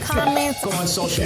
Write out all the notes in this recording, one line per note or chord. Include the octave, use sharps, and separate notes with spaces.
E5
G#5
F#5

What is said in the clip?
comments. Go on social